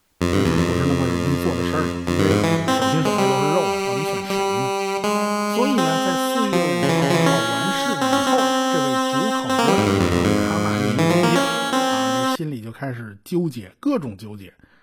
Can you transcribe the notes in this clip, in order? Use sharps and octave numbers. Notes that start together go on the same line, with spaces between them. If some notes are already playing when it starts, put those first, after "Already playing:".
F2
G2
E2
F2
F2
G2
G#2
E3
C4
C4
G#3
G3
G3
G#3
C4
F3
C#3
E3
C#3
F3
E3
C#4
C4
C#4
C4
C4
C4
A#3
G3
G#2
G2
F2
F2
G#2
E3
F3
A#3
C#4
C4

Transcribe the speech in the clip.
那就不是那么容易做的事儿了，因为手心手背都是肉啊，到底选谁呢？所以呢，在四月五号考完试以后，这位主考官啊，卡马宁中将啊，这心里就开始纠结，各种纠结，